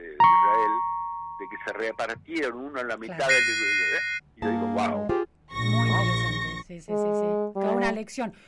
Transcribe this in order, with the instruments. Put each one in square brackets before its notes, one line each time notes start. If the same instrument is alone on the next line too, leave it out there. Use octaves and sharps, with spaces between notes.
[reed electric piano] A#5 C#6
[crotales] F#6 A#6 C7 D#7
[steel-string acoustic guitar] G2 G#4 A5 [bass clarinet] A#3
[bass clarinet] G#3
[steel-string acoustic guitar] F4 G#4 C5 [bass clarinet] G4
[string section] A#1 C#6 A#6
[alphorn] G#3
G3